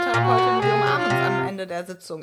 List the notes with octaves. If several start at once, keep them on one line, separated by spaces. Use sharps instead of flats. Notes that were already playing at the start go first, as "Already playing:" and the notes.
Already playing: F4
A#2
F#4
A#2
C3 G#4
F#3
F4
C3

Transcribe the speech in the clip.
Therapeutin, wir umarmen uns am Ende der Sitzung